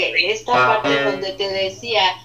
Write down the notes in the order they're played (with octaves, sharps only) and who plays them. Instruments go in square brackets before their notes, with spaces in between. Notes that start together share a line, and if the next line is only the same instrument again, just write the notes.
[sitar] B2
C#3